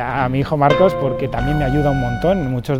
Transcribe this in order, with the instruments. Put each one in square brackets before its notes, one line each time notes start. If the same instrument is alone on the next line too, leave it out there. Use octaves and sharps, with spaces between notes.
[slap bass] F#2 C#3
[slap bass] A#2 D3 E3 [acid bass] F4 [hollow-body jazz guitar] C5
[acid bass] G1 [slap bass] F#2 [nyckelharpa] F#5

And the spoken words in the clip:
a mi hijo Marcos, porque también me ayuda un montón en muchos